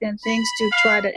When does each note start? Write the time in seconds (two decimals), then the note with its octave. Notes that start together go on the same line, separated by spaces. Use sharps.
0.24 B5
0.72 F5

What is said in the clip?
and things to try to